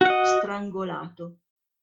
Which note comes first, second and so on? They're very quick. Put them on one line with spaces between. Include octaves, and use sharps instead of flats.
F#4 F#5 D#5